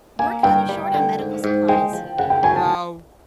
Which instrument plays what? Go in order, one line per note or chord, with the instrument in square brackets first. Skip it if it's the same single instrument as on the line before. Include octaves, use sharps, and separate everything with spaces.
[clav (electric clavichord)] A#3 [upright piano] G#5
[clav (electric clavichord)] G2 [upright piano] G5
[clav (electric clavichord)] G3
D3
G#2
G#2
[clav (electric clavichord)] G#3 [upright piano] G5
[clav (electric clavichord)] F3
[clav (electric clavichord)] C#3 [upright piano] F#5
[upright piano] G5
[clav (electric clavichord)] F#3 [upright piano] G#5
[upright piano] A5